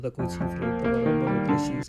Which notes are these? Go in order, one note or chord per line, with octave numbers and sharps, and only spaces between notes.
F2
F2
A#3
A#3
D#3
G3
D3